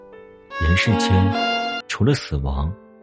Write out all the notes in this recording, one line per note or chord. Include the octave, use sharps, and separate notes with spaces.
C#5
A#3 C#4
F5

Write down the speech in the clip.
人世间，除了死亡，